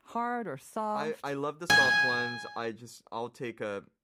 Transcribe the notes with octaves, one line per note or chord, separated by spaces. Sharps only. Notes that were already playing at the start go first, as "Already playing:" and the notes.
G#5